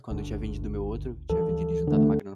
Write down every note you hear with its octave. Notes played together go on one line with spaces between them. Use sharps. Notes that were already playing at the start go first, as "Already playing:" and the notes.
G1 D2 D3
D2 E3 F3 A4
D3 A3